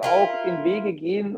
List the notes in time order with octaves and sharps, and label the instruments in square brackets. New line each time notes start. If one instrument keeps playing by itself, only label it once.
[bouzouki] E4 F4 A#4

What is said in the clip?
auch in Wege gehen,